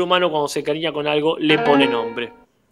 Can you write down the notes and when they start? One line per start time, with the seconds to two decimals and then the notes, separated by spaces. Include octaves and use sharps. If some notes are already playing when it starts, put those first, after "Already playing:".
1.50 G3
1.58 A#3
1.65 B3
1.73 C#4
1.81 A#4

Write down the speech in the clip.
humano cuando se encariña con algo le pone nombre.